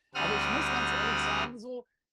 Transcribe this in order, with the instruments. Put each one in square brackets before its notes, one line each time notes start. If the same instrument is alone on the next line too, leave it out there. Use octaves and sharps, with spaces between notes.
[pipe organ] D2 G3 C4 F#5 D#6 F6